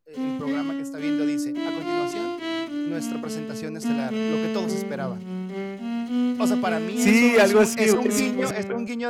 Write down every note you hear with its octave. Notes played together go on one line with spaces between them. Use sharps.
C4
C#4
D4
E4
F4
F4
E4
D4
A#3
A3
A#3
A3
G3
F#3
F#3
G3
A#3
B3
B3
A3
B3
A#3
A3
G#3
G3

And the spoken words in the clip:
eh, el programa que está viendo dice, a continuación, nuestra presentación estelar, lo que todos esperaban. O sea, para mí sí, eso, algo es, un, es, un, guiño, es un guiño